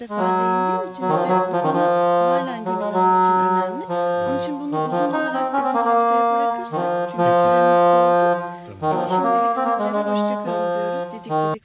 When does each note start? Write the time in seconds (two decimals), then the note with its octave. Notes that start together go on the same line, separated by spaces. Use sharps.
0.09 G#3
0.19 F#3
1.01 F#3
1.09 D#3
1.14 F3
1.28 F#3
1.53 F3
1.63 D#3
1.73 F3
2.65 F#3
2.80 G#3
2.93 F#3
3.89 F3
4.72 D#3
4.91 F3
5.13 D#4
5.33 C4
5.53 C#4
5.64 C4
5.74 A#3
5.85 A#3
6.72 D#3
6.76 F3
7.18 F3
8.82 D#3
8.90 F#3
8.95 F3
9.09 F#3
9.23 A#3
9.56 C4
9.64 A#3
9.78 G#3
9.92 G#3
10.05 G#3
10.46 F3
11.29 D#3